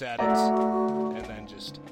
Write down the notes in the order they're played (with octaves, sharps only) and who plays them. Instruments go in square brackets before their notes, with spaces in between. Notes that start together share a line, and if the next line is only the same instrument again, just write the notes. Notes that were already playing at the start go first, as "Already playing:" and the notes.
[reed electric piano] A3 D5 A#5 [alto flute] F#4 [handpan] E5 F#5